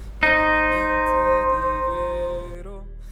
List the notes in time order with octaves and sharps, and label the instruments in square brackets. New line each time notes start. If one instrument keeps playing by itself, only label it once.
[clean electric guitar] D#4 [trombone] C5